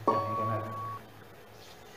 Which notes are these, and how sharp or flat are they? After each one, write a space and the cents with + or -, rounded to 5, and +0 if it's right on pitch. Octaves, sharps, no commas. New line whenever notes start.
C#6 +20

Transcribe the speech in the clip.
engemet.